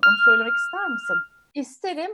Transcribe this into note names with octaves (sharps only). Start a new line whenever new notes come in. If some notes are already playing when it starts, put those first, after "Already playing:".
F6